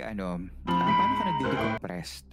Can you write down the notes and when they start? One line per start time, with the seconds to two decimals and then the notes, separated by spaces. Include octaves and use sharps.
0.67 F3 C4 B5
0.87 G#2 B6 D7
1.18 A#5
1.43 C#2 A#4 C5 F#6
1.57 A2 E5 G5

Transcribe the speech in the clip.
ano, uh, paano ka nag-decompress